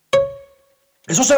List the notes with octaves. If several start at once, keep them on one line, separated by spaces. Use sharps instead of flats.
C#5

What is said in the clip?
Eso se